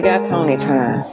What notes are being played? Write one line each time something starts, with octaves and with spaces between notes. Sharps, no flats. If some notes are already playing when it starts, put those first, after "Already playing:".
G#3 A#4
C#3
G#3
C#3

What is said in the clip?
got Toni time.